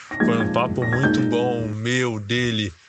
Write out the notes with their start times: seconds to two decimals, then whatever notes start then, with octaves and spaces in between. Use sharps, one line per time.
0.11 A#6
0.20 A#2 F3 G#3 D#4 G#6
0.40 G#6
0.82 A#6
0.93 G#6
1.03 A#2 G#3 D#4 G6